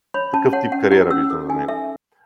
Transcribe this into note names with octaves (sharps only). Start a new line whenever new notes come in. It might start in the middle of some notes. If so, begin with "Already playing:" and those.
C#5 B5
C#4 A5
C#5 F#5
C#4 F#5
E4 F#5
C#4 E6
A4
D#4 G#5
A4 E5